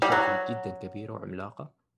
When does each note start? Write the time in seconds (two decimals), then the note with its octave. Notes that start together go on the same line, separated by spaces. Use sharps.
0.02 G3
0.12 F#3